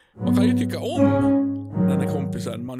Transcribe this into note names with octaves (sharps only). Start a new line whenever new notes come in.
G#2 F#3 B3
G#2 G#3 C#4
G#2 D#3 F#3